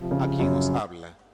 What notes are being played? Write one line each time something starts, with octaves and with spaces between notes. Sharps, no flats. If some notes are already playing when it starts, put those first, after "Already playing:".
Already playing: C3 F3
C#3
F#2